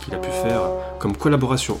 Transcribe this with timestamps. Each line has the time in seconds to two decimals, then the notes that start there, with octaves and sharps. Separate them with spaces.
0.11 F#3